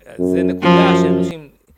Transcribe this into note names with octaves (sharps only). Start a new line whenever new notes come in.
F#2
F#2 F3